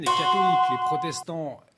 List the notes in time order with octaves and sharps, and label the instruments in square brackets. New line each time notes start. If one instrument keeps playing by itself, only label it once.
[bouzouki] F#4 [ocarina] C6